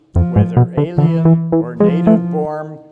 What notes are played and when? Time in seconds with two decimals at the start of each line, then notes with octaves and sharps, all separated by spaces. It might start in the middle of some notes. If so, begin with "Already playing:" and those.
0.16 F2 F3
0.36 G#2
0.57 B2
0.77 D3
0.98 D3 E3
1.25 E3
1.52 E3
1.79 F3 G#3
2.07 A3